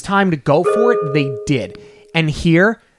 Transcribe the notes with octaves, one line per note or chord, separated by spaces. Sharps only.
G#4 A4 C5 D#5